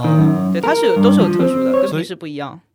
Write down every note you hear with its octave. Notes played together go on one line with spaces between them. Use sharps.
D#3
F#2
A#4
G2
F3
C4
C#5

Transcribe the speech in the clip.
哦，对，它是有都是有特殊的，跟平时不一样。